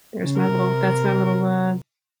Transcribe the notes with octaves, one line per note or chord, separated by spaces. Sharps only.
C#3
A#4
C3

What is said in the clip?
There's my little, that's my little, uh,